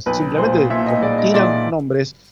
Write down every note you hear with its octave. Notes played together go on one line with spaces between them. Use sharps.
B1 B4
A#2 C5
A#2 E5
D#5
G#3 D5
D#5
A#2 D5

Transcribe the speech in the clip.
Simplemente como tiran nombres